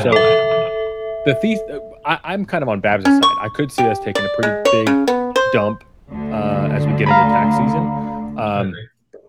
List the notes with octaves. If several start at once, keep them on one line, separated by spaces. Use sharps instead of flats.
A4 E5
C#4
C#6
G4
D5
G#3
C#5
C#3
B3
C5
D2 D3
F5 A#5 B5